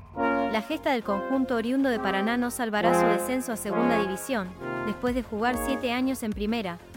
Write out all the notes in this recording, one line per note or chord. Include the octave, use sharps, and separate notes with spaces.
A#3 C#4 F4 A#4
G3 C4 F4 C5
G#3 C4 G4
F3 G#3 C4
F3 G#3 C#4
C3 D#3 A#3 F4
A#3 D#4 G#4 C#5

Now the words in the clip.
La gesta del conjunto oriundo de Paraná no salvará su descenso a Segunda División, después de jugar siete años en Primera,